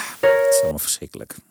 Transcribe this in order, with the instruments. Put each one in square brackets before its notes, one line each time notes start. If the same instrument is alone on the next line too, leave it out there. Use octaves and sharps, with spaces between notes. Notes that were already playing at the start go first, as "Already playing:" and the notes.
[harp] A#4 C#5